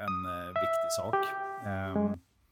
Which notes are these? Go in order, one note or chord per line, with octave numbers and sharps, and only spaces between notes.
D#6
E5
G4
G#3